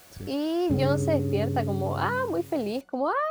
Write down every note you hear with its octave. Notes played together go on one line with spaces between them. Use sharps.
G2 C#3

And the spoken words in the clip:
Sí. Y John se despierta como, ah, muy feliz, como, ah,